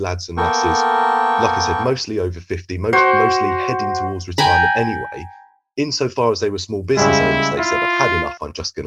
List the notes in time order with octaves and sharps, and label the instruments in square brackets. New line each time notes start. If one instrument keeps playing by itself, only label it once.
[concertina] A#3 B3 A4 A#4 G5 C#6
[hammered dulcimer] F#4 C5
[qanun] G5 G#5 A#5 B5
[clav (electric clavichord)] C#3 G3 G#3 [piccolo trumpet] E4
[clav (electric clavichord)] E4 [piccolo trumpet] F4